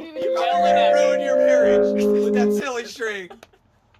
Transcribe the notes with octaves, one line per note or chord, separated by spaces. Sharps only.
F4 C5
F5
G3
D5
D#4 C5
C5
C4 D5
G#3 G#4
G#3
G#3